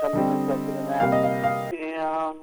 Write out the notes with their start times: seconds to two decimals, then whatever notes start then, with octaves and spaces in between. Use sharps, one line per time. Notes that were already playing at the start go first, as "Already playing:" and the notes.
Already playing: D#5
0.13 D3 G3 C4
1.00 C3 G3 A#3 F5
1.12 D#5
1.23 F5
1.44 F5